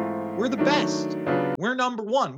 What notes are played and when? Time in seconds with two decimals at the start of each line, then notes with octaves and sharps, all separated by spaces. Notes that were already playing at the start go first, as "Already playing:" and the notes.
Already playing: G#2 E3 A3 C4 F4
0.58 D#3 F#3 A3 D4
1.26 C#3 F#3 B3 D4 F4